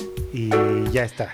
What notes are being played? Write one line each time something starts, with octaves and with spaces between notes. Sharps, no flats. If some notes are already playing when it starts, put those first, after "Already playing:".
Already playing: F#4 A#4
F#4 A4 D5 F#5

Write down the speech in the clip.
y ya está.